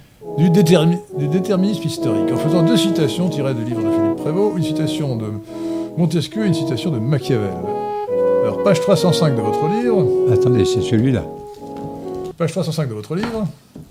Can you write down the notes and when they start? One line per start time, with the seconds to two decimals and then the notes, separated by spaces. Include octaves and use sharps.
0.22 C#3 E3 A#3 D#4 G#4
1.10 A#2 G#3 C#4 F#4
1.54 E4
1.97 G#2 D#3 F#3 A#3 E4
2.84 A#2 G#3 D#4
3.28 D#4
3.72 C#3 F#3 B3 E4
4.16 D#4
4.59 D#2 D#3 F#3 D#4
5.03 E4
5.46 B2 G#3 D#4 E4
5.90 D#4
6.33 A#2 A#3 D#4 E4
6.77 E4
7.21 B2 G#3 C#4 F#4
7.64 G#4
8.08 G#2 F#3 C#4 B4
8.51 B4
8.95 A#2 A#3 C#4 A#4
9.39 G#4
9.83 E2 C#3 F#3 C#4 F#4
10.70 F#2 D#3 A#3 C#4
11.13 G#4
11.57 G#2 E3 A#3 C#4 G#4
12.01 F#4